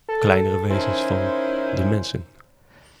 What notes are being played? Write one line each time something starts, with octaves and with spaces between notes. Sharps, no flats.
A4
D#3 C#4 E4 C5